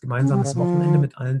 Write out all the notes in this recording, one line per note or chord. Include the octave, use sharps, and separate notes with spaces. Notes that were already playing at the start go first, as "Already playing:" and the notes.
C#4
G3
C#3
F3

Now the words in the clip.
gemeinsames Wochenende mit allen